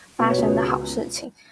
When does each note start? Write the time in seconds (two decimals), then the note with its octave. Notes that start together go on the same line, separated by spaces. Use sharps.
0.19 B2 B4
0.30 C#5
0.38 C#2 G#4 B4